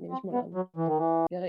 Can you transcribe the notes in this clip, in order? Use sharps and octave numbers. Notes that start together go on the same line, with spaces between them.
C4
B3
F#3
E3
D#3
E3